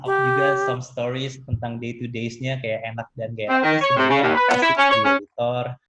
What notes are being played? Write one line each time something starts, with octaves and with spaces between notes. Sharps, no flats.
G4
C4
D#3
C#5
C3
C#3
D#2
B4
B3
E4
C#4
C#5
C#4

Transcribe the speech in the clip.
up juga some stories tentang day to days-nya kayak enak dan gak enak itu sebenarnya apa sih jadi editor,